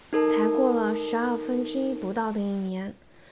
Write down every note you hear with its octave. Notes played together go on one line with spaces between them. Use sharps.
D#4 A4 A#4